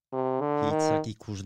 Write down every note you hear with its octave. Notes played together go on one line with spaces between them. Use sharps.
C3
D3
D#3